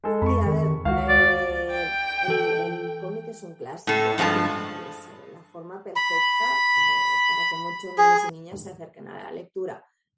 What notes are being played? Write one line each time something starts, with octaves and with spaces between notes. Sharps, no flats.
G#3 A4
F2 B5 C#6
D#3
C#2 F#4 F5
D5
G5
E3 A4
A2 A4
G2 F3 G#3 F#4 A5
B5
G#4